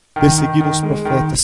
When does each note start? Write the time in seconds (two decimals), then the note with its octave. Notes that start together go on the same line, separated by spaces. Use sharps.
0.16 D#3
0.38 D#3
0.61 D#3
0.83 G#3
1.05 D#3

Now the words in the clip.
perseguiram os profetas